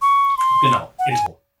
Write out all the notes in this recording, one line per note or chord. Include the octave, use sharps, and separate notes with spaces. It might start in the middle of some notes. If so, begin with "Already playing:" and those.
C#6
C6
F#5
G#5